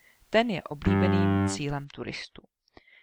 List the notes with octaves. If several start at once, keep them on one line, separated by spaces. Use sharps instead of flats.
G2